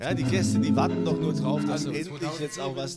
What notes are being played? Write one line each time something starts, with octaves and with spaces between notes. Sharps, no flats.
B2 C4
B2
G#2
G#3
G#2 A3
A3
C4
A3
F3 G#4
G#4
E3 G#4
E3
G#3
D3
D4
D4
E3